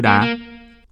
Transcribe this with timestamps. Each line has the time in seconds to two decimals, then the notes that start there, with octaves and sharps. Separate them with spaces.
0.06 A#3
0.21 A#3